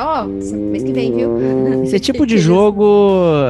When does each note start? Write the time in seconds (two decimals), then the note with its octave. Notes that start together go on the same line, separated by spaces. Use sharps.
0.20 G2
0.50 G#2
0.80 C3
1.10 A#2
1.40 C3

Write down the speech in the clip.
Ó, mês que vem, viu? esse tipo de jogo